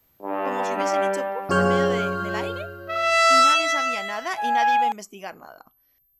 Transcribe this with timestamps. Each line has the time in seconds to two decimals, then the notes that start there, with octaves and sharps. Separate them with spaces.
0.23 G2
0.77 G3
1.49 F#2 F4 G#4 C#5 F6 G6
2.90 E5
4.38 G#5